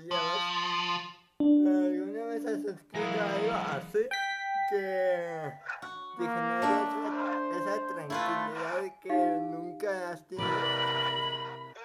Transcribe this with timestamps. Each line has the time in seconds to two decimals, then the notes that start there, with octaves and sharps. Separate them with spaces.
0.11 F3
1.40 D4
2.95 E3 F#3 G#3 E4 G#4 A#4 F5 B5
4.11 G5 B6
5.82 F#4
6.19 A#3
6.62 A3 D4 E5
7.13 C5
8.10 A3 E4 F4 B4
8.72 G#5
9.09 D#4 G4 F5
10.38 C3 E4 A#4 B4 D5 B5 F#7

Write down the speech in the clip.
llevas alguna vez has escrito algo así que te genere esa, esa tranquilidad que nunca has tenido. De